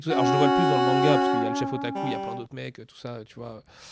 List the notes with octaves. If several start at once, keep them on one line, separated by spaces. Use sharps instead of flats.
C#4 F#4
G3